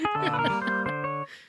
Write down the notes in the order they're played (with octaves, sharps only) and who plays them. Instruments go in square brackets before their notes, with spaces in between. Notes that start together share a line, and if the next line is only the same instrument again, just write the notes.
[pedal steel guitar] G#4
D3 A4
B4
A#4
G3 A#3
C5
D3 C5
C#5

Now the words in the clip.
Um,